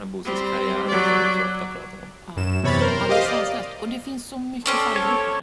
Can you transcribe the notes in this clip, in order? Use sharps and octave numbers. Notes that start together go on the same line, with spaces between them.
G3 C4
F#3 D5
F#2 E7
E2 C3 C#5 B5 A6
A#4 C5
G4 C5 D#5 F5
D5 D#5
C4 C#4 A4 D5
C#5